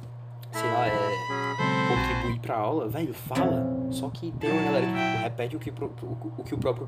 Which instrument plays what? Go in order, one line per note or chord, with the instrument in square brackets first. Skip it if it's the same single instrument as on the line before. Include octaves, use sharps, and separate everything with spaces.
[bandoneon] A3 E4 E5 [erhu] B5
[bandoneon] F#3 C#4 G#4
[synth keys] C#3 F#3 G#3 [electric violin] C4 C5 [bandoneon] A4
[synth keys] A#1 [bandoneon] F#4 G#5 A5
[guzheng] F2 C3 E3 F3 C#4 E4
[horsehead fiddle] F#3 E4 [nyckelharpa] A5
[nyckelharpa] E5 G5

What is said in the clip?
sei lá, é contribuir para a aula, velho, fala. Só que tem uma galera que, tipo, repete o que, o, o que o próprio